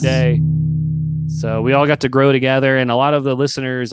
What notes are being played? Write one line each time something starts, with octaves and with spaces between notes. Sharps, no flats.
F2 B2 D#3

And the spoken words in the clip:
same day. So we all got to grow together, and a lot of the listeners.